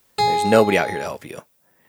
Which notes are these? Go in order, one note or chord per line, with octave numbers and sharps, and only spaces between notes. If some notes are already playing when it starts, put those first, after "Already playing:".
G#4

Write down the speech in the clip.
There's nobody out here to help you.